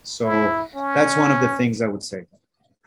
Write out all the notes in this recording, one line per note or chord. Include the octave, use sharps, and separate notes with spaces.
E4
C#4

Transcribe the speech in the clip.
So that's one of the things i would say.